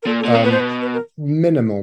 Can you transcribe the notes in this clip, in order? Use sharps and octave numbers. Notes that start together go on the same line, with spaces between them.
A#4
A#2 A4
A4
A#2
A#4
C3
B2 B4
C5
B4
B4
A#4